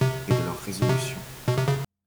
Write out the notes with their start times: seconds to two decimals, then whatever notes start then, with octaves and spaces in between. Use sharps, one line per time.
0.01 C3
0.31 B2
0.82 B2
0.89 C3
1.48 B2
1.58 C3
1.68 C#3